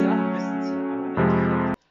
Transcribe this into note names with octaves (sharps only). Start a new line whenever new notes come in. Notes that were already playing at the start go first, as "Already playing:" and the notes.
Already playing: F#3 A3 C#4
F2 C3 F3 G#3